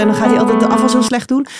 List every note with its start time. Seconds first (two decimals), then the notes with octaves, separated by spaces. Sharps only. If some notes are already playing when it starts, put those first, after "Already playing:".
Already playing: B3 C#4 G#4 A4
0.25 B3
0.48 A3
0.71 A3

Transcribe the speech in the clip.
En dan gaat hij altijd de afwas heel slecht doen.